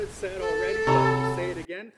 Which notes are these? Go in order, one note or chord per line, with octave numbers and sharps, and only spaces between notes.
A4
C3 E3 F#3